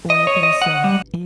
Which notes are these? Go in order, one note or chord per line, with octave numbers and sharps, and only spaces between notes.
D#5
C#5
D#5
F#5
G3